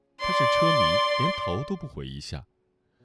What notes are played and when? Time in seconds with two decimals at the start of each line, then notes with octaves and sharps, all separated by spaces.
0.20 D5 C6